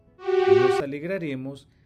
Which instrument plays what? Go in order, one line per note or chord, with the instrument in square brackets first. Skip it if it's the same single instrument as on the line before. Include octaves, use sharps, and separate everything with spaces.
[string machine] F#4 G4